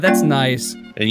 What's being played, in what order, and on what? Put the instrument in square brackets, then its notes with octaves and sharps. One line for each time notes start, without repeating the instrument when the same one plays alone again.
[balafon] G3 A#3 C#4 F4 D5 G5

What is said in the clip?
that's nice. And